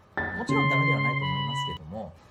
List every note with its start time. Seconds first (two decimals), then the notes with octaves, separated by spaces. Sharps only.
0.17 A6
0.49 C#3 C6
1.21 B5